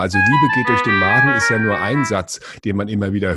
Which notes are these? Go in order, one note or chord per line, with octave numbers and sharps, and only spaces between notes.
G#5
B5
A5
B3
G4
G#5
C#4
A#4
G5
F#4
E4